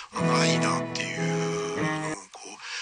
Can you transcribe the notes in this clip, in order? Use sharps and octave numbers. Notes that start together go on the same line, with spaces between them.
B2 E3 A3 B4
E3 C4 G#4
D#3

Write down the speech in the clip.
ないなっていうのを、こう、